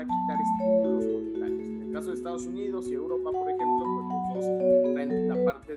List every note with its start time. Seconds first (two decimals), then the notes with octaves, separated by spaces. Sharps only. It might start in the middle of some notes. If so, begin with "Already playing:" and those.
Already playing: B3
0.09 F#3 A5
0.34 A3 A5
0.59 A3 C#5
0.84 E4 F#4
0.98 A4
1.09 E4 G#4
1.34 A3 F#4
1.59 A3 G#4
1.84 F#4
2.09 B3
2.35 B3
2.60 F#4
2.85 F#4
3.10 F#4
3.34 F#4 F#5
3.59 B3 A5
3.85 F#3 B5
4.10 F#3 F#5
4.35 F#4 D5
4.60 B3 C#5
4.84 B3 G#4
5.10 F#3 A4
5.35 F#3 B4